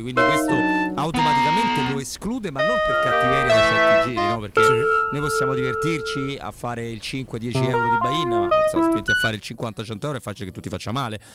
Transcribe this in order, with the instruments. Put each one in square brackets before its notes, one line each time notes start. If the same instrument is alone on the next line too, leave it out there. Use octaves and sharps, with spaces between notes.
[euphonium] D#4 [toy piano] A#4 C#5 [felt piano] E5 F5 [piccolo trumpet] C6
[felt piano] F#3 D4 [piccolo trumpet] A5
[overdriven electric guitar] B3 A#5
[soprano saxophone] D#5
[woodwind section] C#2 F6
A#3 G4
[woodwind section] E3 A3 [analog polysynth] E5
[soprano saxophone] F4 [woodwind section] D#5
[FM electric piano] A4 E6 F6
[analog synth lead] C3
A#4
F4
D#5
E4
F#6